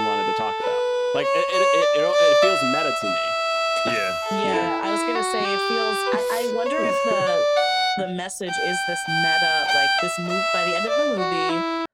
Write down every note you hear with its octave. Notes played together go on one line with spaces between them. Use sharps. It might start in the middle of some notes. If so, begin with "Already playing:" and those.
Already playing: A4
B4
C#5
C#5
D5
D5
E5
E5
A4
E4
E4
F#4
G4
B4
C#5
D5
F#5
G5
G5
G5
E5
E5
D5
F#4
E4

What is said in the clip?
wanted to talk about like it it, it, it, it feels meta to me Yeah. Yeah, I was gonna say it feels. I, I wonder if the the message is this meta, like this move. By the end of the movie,